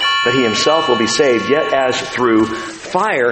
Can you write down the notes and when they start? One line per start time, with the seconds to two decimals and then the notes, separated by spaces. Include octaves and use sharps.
0.01 C#6 F6 A6 D7 F#7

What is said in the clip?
but he himself will be saved, yet as through fire.